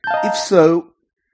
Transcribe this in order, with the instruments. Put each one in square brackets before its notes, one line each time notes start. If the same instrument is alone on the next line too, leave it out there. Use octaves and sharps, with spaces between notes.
[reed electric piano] G6
A5
F5
D#5
A#5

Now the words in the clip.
if so,